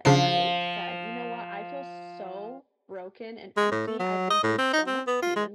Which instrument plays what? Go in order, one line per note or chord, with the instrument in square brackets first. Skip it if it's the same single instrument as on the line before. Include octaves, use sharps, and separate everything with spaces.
[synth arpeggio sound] C#3 D4 C7 [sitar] F3
[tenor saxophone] G#3
A2
A3
F#3
D#5
A2
C4
D#4
C4
B3
F4
G#3